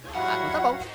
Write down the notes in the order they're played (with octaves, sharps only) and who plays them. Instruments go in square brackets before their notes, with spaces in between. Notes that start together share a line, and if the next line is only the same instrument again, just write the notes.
[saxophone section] F#3 G3 F5 [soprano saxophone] E4 [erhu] F#4 [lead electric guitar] F#5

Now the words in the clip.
Ah, então tá bom.